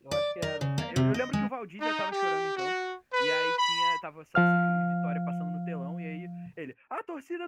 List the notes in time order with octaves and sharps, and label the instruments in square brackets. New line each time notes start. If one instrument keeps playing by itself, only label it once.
[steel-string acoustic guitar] D5
A#4
C#3
A#3
C3
D#5
G#3
[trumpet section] D#4
G4
F#4
B4
B5
[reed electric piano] F3 F5 F6